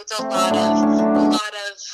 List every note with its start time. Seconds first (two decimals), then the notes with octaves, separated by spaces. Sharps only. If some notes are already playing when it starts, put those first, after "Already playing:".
0.19 A3 C4
0.35 F#3 C#4
0.50 A2 D3 D4
0.67 A2
0.83 A3 C#4
0.98 D3 F#3 D4
1.14 B2 C#4